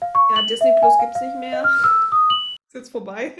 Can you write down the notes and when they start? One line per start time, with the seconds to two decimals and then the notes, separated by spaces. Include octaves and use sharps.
0.02 F5
0.15 C#6
0.36 F#7
0.61 E5
0.82 G#5
0.99 F5
1.15 F5
1.52 D#5
1.64 F6
1.84 E6
2.12 D#6
2.30 F#7